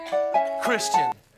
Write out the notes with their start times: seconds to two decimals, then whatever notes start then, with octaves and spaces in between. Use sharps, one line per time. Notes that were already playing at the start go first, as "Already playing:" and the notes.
Already playing: E4
0.12 D5 F#5
0.34 C#4 E5 G#5
0.65 E5 G#5
0.79 G#4
0.94 F#5 A5